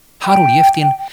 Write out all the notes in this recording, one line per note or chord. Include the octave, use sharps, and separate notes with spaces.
G5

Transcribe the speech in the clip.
Harul ieftin